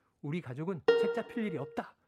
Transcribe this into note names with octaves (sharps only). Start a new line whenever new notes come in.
A#4